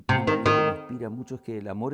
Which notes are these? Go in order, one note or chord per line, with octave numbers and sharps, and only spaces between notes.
C3
D#3
D#3